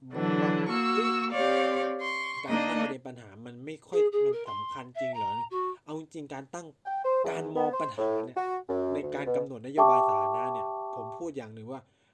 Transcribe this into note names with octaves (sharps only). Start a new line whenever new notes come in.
D3 E3 F#3 D4
A#3 F#4 C#6 E6
C4 G4 C#5 D5 F5
C6 C#6
A#3 D4 D#4 D#5
G#4
G#4
A#4
C6
E5
A#5
F#4
G5
C5
E2
B3
C5
A2
F#4
F#2
D2
B2
G4 E5 G5 A5 C#6 D6